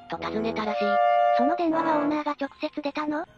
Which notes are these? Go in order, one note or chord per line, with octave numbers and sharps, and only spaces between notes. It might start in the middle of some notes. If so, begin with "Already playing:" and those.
E2
D5 F5
A#2 D#3 E3 C#4 D4 E4